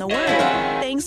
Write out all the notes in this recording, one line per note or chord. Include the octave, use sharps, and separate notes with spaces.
F#4 C#5 D#5 E5
F3 G#3 C4 E4
F#3 F4 E5 F#5
D#3